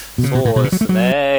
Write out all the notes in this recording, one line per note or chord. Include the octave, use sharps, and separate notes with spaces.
B2
C#3
B2
A2
B2
C#3
F#3
A3
F#3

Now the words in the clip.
そうですね。